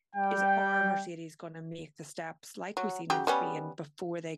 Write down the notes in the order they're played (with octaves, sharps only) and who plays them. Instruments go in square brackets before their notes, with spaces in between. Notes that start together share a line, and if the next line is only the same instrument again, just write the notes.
[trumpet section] G3 G5
[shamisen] F#3
C#3 F#3 G4
G3 B3 C#4